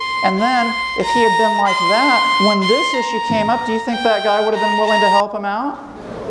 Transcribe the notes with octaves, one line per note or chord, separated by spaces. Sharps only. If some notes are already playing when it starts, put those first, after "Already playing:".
Already playing: C6
C6
A#5
C6
C6
A#5
G5
A#5
A#5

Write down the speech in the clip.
And then, if he had been like that, when this issue came up, do you think that guy would have been willing to help him out?